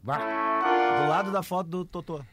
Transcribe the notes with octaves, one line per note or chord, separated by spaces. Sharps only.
A3 C#4 E4
D4 F4 A#4 D5 F#5